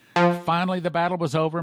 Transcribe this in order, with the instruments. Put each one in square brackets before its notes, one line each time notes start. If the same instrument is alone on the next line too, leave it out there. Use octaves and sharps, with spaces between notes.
[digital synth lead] F3